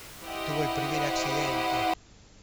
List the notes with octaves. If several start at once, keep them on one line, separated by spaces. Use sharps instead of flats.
E4 G4 C5 D#5 F#5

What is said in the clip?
tuvo el primer accidente.